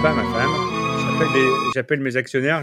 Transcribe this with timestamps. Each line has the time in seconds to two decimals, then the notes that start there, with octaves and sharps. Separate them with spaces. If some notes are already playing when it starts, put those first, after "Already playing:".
Already playing: E2 B2 F#3 A#3 B5 C#6
0.32 C6 D6
0.73 C3 E3 A3 C#6 D#6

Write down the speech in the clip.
Pas ma femme. J'appelle j'appelle mes actionnaires.